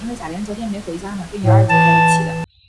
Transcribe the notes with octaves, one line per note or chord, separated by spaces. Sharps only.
A2
E3 A5